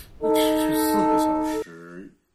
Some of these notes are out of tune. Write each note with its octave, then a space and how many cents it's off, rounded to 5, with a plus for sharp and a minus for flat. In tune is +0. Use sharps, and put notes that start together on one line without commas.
D#4 +0 A4 +0